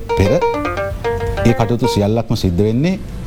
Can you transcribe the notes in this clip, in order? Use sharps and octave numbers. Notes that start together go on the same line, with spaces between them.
A#4
C5
A#4
D4
F3
G3
A#3
A#3
G3
C4
A#3
A#4